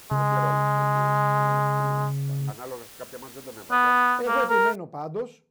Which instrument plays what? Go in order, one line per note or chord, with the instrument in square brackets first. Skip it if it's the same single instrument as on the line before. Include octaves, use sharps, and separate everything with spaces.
[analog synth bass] C#3 [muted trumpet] G#3
[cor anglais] B3
A#3
A#4